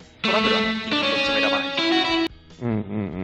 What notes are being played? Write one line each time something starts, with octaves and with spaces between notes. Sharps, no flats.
A3
A3
D4
C#4
E4
F#4
E4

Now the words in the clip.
トラブルはね、結局どっちも選ばないし。うんうんうんう